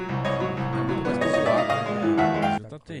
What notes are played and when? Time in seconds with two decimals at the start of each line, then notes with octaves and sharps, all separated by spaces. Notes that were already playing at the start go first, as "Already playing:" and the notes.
Already playing: A#2 F#3
0.09 C2
0.24 C2 C#5 D#5
0.40 F#3
0.57 C2
0.73 A2
0.89 F#3
1.05 B3
1.21 D#4 C#5 D#5
1.33 D#4 C#5 D#5
1.46 D5 E5
1.54 D#4 D#5 F5
1.69 C#3 D#5 F5
1.86 G#3
2.02 E3
2.18 D#2 E5 F#5
2.34 G#3
2.42 F5 G5